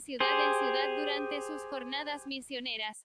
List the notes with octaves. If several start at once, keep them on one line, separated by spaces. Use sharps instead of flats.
G4 G#4 C5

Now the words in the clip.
ciudad en ciudad durante sus jornadas misioneras.